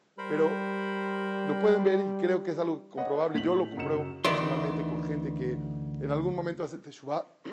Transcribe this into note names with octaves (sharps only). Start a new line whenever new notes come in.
G3 A#4 C5 B5
B4 C#5 D#5 F#5
A2 B6 F7 F#7
F#2 C#3 F#3 D#5 C#7 E7
D2 D#3 E3 D5 C6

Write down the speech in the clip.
Pero lo pueden ver y creo que es algo comprobable. Yo lo compruebo personalmente con gente que en algún momento hace Teshuvah,